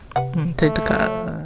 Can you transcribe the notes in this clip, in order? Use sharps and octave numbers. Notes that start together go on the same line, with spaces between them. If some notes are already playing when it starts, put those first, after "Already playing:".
C3 B4 F#5
A3